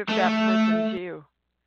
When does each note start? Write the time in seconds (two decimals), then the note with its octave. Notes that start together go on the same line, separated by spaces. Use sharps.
0.09 A3